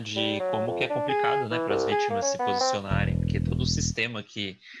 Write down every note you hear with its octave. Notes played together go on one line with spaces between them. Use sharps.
G3
F#3
F2
D4
G#4
E3
C2
G#4
A#3
C#4
B3
C4
E1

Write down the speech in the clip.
De como que é complicado, né? Para as vítimas se posicionarem, porque todo o sistema que,